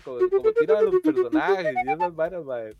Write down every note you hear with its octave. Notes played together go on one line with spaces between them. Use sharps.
F#4
G4
A4
A#4
A4
A4
F#4
D#4
F#4
D#4
G4
D#5
F#5
G5
A5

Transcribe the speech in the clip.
Como, como tiran a los personajes y esas varas, mae.